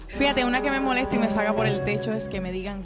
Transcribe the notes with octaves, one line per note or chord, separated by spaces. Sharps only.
G3 G#3 B3
G#3 C#5
C#2 C3 F#4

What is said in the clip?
Fíjate, una que me molesta y me saca por el techo es que me digan